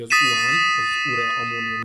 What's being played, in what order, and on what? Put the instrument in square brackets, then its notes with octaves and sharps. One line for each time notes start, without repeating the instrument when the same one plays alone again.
[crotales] D#6 A6 B6 C7 D#7 E7